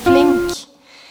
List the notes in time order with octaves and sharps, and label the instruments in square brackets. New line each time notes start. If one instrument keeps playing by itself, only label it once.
[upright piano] F4